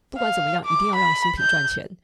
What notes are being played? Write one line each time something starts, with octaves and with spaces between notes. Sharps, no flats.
F5
D6
B5
G6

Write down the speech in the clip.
不管怎么样，一定要让新品赚钱。